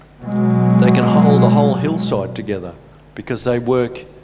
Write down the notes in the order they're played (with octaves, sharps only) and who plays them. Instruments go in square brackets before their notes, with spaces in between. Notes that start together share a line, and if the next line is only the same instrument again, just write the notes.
[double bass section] B2 F#3 G#3